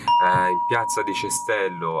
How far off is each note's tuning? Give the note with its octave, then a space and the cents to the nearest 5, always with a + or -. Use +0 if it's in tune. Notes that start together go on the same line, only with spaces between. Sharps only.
A#5 +45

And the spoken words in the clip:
eh, in piazza di Cestello